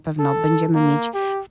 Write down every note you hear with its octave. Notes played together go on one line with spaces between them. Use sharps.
A4
A#3
G4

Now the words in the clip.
pewno będziemy mieć w